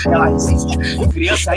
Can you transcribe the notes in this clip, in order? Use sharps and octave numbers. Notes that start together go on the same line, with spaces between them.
E2 C#3 G#3